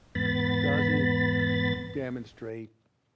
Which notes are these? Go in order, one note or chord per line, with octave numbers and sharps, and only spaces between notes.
E2 G#2 B3 B5 A6